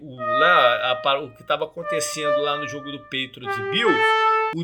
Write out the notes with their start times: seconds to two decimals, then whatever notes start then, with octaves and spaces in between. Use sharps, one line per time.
0.20 D#5
1.84 D5
2.24 D5
3.46 G4
3.86 A4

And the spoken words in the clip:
o, lá, a, o que estava acontecendo lá no jogo do Patriots e Bills, o